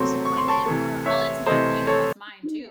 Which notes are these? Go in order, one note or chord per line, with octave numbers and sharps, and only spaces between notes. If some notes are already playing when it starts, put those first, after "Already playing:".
Already playing: C3 F#3 A3 C4 C6 C#6
C#6
C6
A5 C#6
C3 E3 A3
C#5 E5
C3 E3 A3 C5 D#5
A4 C#5